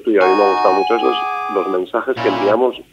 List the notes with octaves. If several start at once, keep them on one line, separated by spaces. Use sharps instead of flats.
D#4 F#4 F#5 G#5
G#4 D6
A#2 C#4 E4